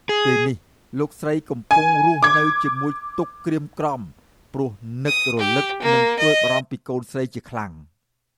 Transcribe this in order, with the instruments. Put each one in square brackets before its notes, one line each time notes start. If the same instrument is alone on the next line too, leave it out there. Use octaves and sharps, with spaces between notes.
[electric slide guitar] G#4
[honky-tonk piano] G#5
D6 G#6
[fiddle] D#6
G4
A#3
D#5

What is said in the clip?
ពេលនេះលោកស្រីកំពុងរស់នៅជាមួយទុក្ខក្រៀមក្រំព្រោះនឹករលឹកនិងព្រួយបារម្ភពីកូនស្រីជាខ្លាំង